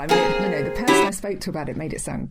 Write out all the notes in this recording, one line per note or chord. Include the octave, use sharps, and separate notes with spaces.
A#3 C4 G#4
F#3 E4 G4